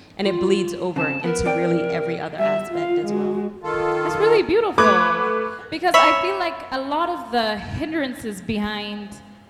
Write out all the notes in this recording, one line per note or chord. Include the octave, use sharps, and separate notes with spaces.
F4
C#3 C4 A5
B3 A#4
C3 D5 G5
G3 E5
F4 F5
G#3 F#4
D#3 F4 A4
A3 B4 D6 F#6 G#6
C#5 E5 B5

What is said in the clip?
And it bleeds over into really every other aspect as well. That's really beautiful because I feel like a lot of the hindrances behind